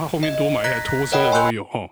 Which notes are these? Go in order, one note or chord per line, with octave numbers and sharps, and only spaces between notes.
D#5
A#5 F#6 G#6 A#6 B6
A#4 C#5 D#5 F#5 G5 B5
G#5 C6 E6 F#6 G6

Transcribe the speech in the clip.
他后面多买一台拖车的都有哈。